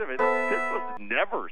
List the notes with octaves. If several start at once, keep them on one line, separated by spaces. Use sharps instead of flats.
B3 A4 C5 E5 A5 E6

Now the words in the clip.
a minute, this was never